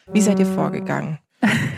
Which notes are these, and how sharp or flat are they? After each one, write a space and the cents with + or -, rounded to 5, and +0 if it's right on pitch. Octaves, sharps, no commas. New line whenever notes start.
F#3 +45